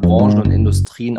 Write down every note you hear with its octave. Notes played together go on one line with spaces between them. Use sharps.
F2
G#2
F#1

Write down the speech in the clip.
Branchen und Industrien